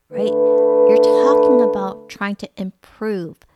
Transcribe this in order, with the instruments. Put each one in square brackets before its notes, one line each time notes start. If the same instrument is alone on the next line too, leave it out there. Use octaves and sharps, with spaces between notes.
[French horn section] D3 A3 B4